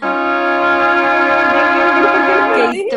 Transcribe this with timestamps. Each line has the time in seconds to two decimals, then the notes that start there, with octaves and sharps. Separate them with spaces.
0.03 C#4 D#4 F4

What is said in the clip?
Bueno, yo le digo, pero ¿por qué no me lo dijiste?